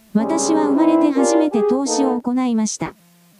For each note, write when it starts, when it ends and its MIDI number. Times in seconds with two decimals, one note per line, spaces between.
0.20 0.71 39
0.20 0.71 48
0.20 0.71 55
0.20 0.71 56
0.20 0.71 61
0.20 0.71 68
0.76 1.06 52
0.76 1.06 60
0.76 1.06 62
0.76 1.06 64
1.16 1.42 61
1.16 1.42 62
1.16 1.42 65
1.16 1.42 67
1.16 1.42 70
1.16 1.42 74
1.52 1.73 67
1.52 1.73 68
1.87 2.14 58
1.87 2.14 59
1.87 2.14 63
1.87 2.14 69